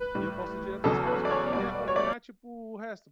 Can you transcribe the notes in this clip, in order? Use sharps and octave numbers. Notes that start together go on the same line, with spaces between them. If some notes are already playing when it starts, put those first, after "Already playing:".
Already playing: B4
A2 G3
E2 C#3 F#3 A4
B4
D5
C#5
B2 G3 D5
C#5
D5